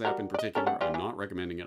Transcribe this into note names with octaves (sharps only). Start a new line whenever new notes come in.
G3 F#4 A#4
D5 D#5
C#4 A4 A#4
A3 C4 F#5
E3 G3 F4
E3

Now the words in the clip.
app in particular. I'm not recommending it.